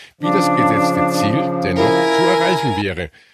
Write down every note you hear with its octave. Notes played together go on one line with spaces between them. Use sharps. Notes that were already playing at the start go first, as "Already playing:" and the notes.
C#3 F3 D4
E4 A#4 G#5